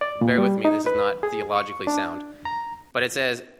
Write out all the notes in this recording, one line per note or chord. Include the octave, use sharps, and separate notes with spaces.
D5
A#2
G3
D#4
B4
G#4
C#6
D4
A#5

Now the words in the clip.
bear with me, this is not theologically sound. But it says,